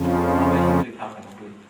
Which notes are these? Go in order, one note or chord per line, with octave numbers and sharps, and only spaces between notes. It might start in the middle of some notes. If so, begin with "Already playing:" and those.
Already playing: F2 C#3 F3